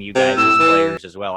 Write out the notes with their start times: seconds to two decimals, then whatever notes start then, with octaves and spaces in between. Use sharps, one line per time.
0.15 C3
0.37 A2 E6
0.59 E3